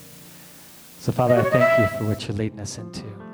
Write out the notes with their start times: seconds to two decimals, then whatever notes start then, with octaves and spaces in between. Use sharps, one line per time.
1.27 D#5
1.35 F#4
1.43 C#5
1.51 D#5
1.59 E5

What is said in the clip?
so, Father, I thank you for what you're leading us into.